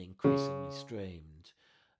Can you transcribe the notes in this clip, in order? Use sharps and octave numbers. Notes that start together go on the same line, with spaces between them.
C#3